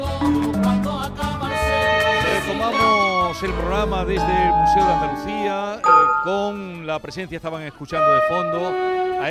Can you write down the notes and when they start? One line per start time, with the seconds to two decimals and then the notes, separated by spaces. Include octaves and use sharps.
0.21 D4
0.54 G3
1.46 A4 D#5
2.72 C#6
3.45 A1 F2 A2
4.17 D#4 G#5 A5
4.80 D4 F#4 G4
5.84 B4 A5 D#6
7.92 D#5
8.56 F#4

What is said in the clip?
otro cuando acaba el cerro. Retomamos el programa desde el Museo de Andalucía eh, con la presencia, estaban escuchando de fondo a